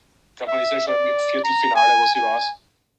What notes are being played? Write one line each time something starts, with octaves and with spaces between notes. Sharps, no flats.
E5
D5
A#5
G#5
G#5